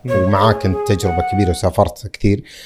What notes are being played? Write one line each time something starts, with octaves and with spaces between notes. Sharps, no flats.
C#5
G#4
G#4
F#5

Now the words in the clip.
ومعاك أنت تجربة كبيرة وسافرت كثير.